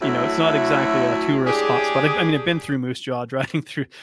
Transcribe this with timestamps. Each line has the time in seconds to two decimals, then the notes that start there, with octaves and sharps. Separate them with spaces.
0.01 D2 F#3 A3 E4 F#4
1.46 G#3 D4 G4 G#4